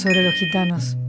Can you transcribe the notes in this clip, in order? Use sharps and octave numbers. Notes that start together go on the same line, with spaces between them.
A#6 D#7 G7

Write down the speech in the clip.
sobre los gitanos.